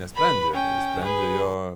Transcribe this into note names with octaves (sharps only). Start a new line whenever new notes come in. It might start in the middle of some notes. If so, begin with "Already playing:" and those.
B4 B5
C#4 G5
G#4 B4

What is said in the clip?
nesprendžia, jis sprendžia jo